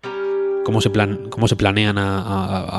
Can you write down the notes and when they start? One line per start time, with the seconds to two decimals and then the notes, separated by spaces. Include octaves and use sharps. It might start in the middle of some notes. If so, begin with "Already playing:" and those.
0.03 G3 C#4 G4 A#4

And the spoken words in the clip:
cómo, se, plan, cómo se planean a, a-